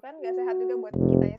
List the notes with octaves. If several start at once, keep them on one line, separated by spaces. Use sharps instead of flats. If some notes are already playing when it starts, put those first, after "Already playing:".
F#4
F1 C3